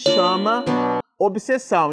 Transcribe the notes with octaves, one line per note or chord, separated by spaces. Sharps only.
A#3 D4 F4 A#4 C#5
B2 F#3 B3 D4